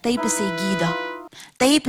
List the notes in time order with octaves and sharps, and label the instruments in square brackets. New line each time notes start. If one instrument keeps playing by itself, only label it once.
[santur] D#4 E4 [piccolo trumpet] B4
[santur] F4